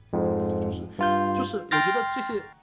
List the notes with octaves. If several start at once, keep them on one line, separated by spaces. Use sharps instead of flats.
F2 G#2
G2 F4 G6
G5 C6 F6 A6 A#6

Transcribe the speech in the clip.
啊。对，就是就是，我觉得这些，